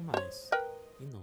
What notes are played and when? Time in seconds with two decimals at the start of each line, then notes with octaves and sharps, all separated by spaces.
0.14 C5 C#5
0.52 A#4 B4 G5